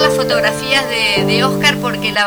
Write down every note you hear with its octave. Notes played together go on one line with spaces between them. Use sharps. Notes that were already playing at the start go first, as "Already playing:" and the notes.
Already playing: D3 A3 A4 C5
D5
D3 G3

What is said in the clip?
las fotografías de, de Oscar porque la